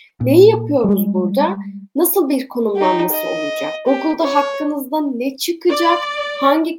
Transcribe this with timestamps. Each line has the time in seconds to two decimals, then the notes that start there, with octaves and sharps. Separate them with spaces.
0.21 A#2
0.84 G3 G#3
2.76 D#4 G4
3.12 D#5
3.87 G4
4.23 C#5
5.70 D5